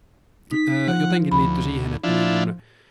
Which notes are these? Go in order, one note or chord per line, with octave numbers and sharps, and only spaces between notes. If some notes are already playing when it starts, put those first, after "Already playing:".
D#4 B6
F3 F#5
D2 B5
F3 D4 E4 F4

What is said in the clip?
ö, jotenkin liittyy siihen, että niinku,